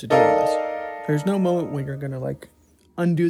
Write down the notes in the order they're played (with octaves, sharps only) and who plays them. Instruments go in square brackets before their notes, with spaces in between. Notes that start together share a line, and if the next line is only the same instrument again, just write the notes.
[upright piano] D#4 A4 A#4 D5 D#5 F5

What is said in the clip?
to doing this, there's no moment when you're gonna like undo